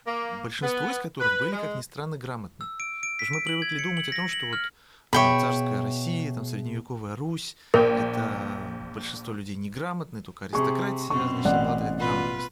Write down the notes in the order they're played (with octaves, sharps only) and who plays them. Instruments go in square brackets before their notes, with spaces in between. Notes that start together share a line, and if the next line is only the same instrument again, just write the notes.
[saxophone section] A#3
B3
B4
G#3
[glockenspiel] E6
D7
D7
B6
D7
F#7
G#6
C#7
F#7
A#6
F#7
F6
[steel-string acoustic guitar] B2 G#4 E5 [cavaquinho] C#5 G5 B5
[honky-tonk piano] A#1 G5 [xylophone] A#4
[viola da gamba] C3 [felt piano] G#4 C#6
[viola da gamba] F#2 B2 C4 [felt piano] C#6
[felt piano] A1 D5 F#5
[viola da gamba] B2 F4 B4